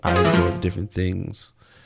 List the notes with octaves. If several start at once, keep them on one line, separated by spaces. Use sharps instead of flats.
F3
G#4
E3
F3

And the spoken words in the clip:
I enjoy the different things